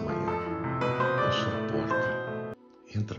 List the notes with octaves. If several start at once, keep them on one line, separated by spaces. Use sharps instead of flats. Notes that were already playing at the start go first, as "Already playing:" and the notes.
Already playing: G#2 A3
F3
F2 A4
E3
C3
B2 B4
B2 C5
G#3 D5
A2
A3
E3
B2 C5
B2
A3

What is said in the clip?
manhã: Eu sou a porta, entra